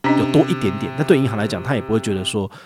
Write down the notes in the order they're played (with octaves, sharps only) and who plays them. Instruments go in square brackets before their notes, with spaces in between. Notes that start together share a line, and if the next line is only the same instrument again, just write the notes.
[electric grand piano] C3 [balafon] C#4 D4 D#5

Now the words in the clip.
有多一点点，但对银行来讲，他也不会觉得说，